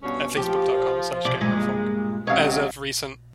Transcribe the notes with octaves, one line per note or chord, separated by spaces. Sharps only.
G2 B2 C#4
F3 G4
C3 D5
G2 A#2 G#3
F#2 C3 D#3 C#5 F5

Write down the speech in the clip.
at facebook.com slash getyourfunk. As of recent,